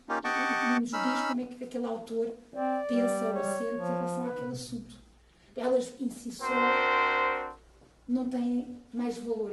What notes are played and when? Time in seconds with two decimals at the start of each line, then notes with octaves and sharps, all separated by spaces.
0.09 A#3 C#4 D#4 F4 G4
0.24 G4 D#5 F#5 A5 C#6 D6
0.93 C#4 D#4 B5 E6 F6
2.55 C4 D5
2.88 G3
3.34 C#5
3.74 F3
4.24 B4
6.41 C4 D4 F#4 A#4 C5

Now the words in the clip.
e, e, e nos diz como é que aquele autor pensa ou sente em relação àquele assunto. Elas em si só não têm mais valor.